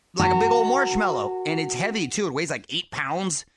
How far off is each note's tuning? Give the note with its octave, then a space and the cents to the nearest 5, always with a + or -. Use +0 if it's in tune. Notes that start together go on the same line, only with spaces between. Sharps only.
F#4 +0 A#4 +0 A#5 -40